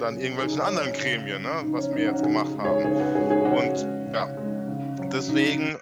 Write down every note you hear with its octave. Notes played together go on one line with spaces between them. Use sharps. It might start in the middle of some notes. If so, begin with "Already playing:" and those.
Already playing: C#3 G#4 C#5
F#3
C#3 D#4 G#4
C#4
F#3
C#4
C#3
F#3
C#3 D#4
C#4
F#3 D#4
C#4 F#4
C#3 D#4 G#4
G#3
G#4 C#5
C#3 G#4 C#5
F#4 B4
G#3 G#4 C#5
G#4 C#5
C#3 C#4 F#4
G#3
C#3
G#3
C#3
F#3
C#3 D#4